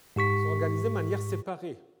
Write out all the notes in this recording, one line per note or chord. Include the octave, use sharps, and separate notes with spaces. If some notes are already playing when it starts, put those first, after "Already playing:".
G#2 G4 C#6 B6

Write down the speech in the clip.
sont organisés de manière séparée.